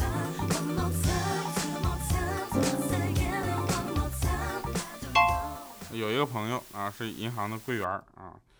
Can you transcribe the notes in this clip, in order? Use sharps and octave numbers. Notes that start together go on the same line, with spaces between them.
D#3 E3 C4 D4 F#4
E2 C#3 G3 C4 D4
F5 A5 C6 C#6 C7 E7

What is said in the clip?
”有一个朋友啊是银行的柜员啊，